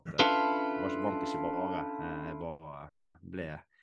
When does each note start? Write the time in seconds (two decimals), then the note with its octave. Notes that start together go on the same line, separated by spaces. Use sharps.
0.19 C#4 D4 E4 F4 A4 B4